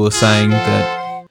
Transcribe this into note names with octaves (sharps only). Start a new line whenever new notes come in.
F4 G#4
F3 A4 C5 F#5 C6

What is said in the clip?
were saying that